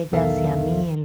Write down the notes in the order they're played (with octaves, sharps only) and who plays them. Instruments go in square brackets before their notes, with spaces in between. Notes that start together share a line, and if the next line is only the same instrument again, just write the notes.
[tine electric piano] B1 E2 D#3 A4 E5 F5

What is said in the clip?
ellas y a mí en